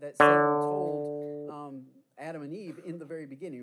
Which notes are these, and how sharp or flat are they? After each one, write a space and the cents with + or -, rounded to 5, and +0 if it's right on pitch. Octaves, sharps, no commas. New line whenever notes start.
D3 +0 D4 +0 C#5 +30